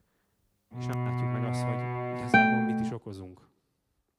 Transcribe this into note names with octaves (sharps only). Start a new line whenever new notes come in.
B2
A3 G5